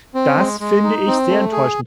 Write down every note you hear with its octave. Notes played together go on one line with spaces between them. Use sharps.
C4
G#3
G#3
D#4
C4
A3
G#4